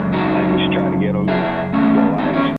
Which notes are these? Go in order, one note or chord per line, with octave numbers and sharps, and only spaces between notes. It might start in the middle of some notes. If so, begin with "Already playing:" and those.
Already playing: F#2 C#3 G#3
D#4 F#4
E4 G#4
E2 D#3 G#3 A3 C#4
C4 D#4
C#4 E4